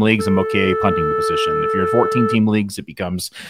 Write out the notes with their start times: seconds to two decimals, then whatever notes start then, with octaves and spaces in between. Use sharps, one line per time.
0.19 A4